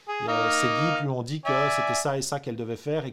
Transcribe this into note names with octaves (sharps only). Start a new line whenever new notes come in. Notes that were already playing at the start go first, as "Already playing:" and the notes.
G#4
A#3 D#4 F5
D5 E5 G#5